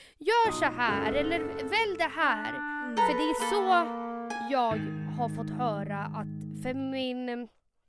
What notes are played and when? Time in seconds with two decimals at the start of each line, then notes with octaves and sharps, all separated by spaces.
0.45 B1 D#4 F4 D#6
0.88 F#1 G#2 A4 F#6
2.19 D4
2.97 A4 B4 A#5
3.40 A#3 A4 B5
4.30 G#5
4.71 G#2 D#3